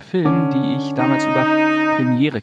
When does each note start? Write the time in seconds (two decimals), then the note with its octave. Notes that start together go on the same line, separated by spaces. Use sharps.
0.25 D3 C#4 D6
0.99 D#4